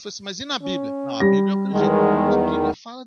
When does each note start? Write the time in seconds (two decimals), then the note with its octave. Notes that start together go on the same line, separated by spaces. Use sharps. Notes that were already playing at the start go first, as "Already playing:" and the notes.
0.62 C#4
1.20 G3 G4 A#6
1.72 E2 D#3 G#3